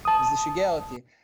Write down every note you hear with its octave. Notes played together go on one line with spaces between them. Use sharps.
A5 D#6